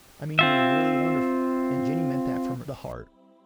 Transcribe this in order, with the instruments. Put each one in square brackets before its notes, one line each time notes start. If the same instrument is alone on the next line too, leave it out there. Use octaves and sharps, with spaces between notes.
[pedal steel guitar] C4 F4 E5